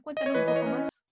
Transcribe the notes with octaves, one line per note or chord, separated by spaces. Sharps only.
D#5
C#5
E3 B4
D#5
C#5
C#4